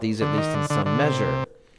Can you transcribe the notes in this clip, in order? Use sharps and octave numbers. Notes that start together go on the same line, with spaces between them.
D3
D#3
D3
D3
D3
C3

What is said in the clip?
these at least in some measure.